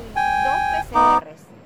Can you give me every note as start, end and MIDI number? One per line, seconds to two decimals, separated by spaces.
0.16 0.81 79
0.16 0.81 80
0.95 1.18 59
0.95 1.18 63
0.95 1.18 86